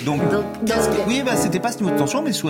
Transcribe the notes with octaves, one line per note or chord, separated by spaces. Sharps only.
E2 C#3 G#3 D4
D2 D3 G#3
C#3 E3 B3 D4
D3 G#3 D4